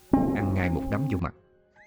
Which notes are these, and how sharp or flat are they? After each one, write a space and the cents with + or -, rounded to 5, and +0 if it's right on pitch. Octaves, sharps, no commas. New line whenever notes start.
C4 +40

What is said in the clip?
Ăn ngay một đấm vô mặt.